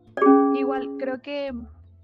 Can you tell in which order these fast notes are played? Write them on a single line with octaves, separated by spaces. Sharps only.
D5 G#4 C#4